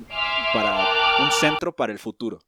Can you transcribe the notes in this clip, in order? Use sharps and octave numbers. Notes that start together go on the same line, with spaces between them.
E5 G#5 C6 D6 F6
A#4 G5 A5 D6 F6 F#6